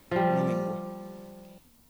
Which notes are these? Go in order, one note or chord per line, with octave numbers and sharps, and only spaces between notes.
F3 G3